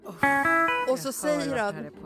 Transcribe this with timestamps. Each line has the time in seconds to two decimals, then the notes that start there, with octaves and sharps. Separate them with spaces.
0.23 C#4
0.45 E4
0.68 B4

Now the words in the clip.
och så säger, han,